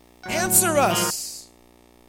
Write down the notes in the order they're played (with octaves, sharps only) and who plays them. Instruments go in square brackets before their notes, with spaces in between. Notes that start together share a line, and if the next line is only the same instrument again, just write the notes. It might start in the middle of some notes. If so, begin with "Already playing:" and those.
[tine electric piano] A2 F#3 F#5
[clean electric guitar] F3 G#3 [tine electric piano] A#4 A#5